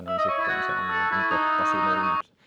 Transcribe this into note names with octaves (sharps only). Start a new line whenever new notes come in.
E5 E6
D#5
C#5 C#6
E4
A6
F#4 G#6
F#6
A4 E6
E4
C#6
D#4 D#6
C#6
D#6
D#6
D#6
C#6